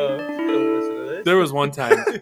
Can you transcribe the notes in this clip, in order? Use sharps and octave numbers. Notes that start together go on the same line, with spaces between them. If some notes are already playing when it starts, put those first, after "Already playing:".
D4
D5
D4
E4
A4